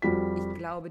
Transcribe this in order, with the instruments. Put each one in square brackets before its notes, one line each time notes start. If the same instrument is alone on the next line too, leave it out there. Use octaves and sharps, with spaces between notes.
[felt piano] F2 G3 F4 F#4 B6